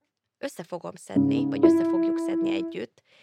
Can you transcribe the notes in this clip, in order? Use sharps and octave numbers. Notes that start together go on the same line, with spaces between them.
G#2 C#3
E4